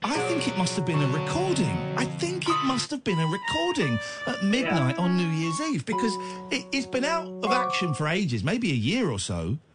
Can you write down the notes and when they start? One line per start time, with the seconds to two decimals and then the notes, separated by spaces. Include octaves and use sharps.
0.03 B3 A#4 C5
0.15 B2 F3 F#3 G#4 D5
0.93 F2 D3 A5 C#6
1.74 C#7
2.46 F4 A4 B5 C6 D#6
3.10 B5
3.44 A#5
3.80 D5
4.18 D5
4.63 E4
5.02 C#4
5.41 C#6
5.92 F#3 B5
7.47 C5 F#5 C#6 D6